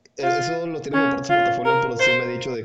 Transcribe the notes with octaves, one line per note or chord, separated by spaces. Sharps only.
F4
C#4
F4
A#4
C5